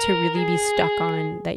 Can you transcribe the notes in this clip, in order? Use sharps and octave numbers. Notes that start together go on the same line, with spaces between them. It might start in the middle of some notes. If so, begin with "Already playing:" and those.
Already playing: A#4
G#4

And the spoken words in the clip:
to really be stuck on that